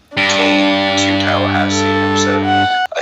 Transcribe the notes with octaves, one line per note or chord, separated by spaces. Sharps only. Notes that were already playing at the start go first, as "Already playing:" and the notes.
G2 D4
A4
F#5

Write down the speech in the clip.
came to Tallahassee, and it was a, a